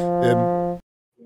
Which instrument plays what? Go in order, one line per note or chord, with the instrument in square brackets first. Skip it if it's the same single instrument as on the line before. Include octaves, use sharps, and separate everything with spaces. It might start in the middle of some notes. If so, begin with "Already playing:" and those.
Already playing: [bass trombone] F3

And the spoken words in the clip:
Ähm,